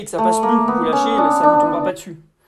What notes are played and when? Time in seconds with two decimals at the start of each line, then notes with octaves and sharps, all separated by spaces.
0.18 A3
0.43 A#3
0.68 B3
0.93 C#4
1.18 D4
1.43 D4